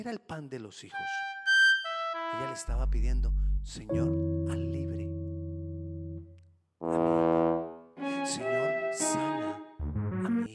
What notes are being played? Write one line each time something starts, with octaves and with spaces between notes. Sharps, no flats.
G5
G6
E5
E4
G1
F2 D#3 E4 C#5
E2
C#4 G#5
G4 E5
D#4 G#4
D2
G#2
F#3
A#3